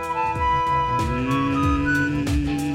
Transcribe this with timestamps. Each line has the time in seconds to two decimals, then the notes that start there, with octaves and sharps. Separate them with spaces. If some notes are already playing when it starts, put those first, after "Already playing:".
Already playing: E4 B4
0.08 B5
0.14 A5
0.37 B5
1.26 C#6
1.56 D#6
1.85 F#6